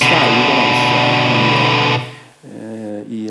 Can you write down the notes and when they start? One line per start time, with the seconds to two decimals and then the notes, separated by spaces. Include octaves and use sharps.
0.02 B2 D3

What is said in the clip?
svær ubalanse i eh, Eh, i,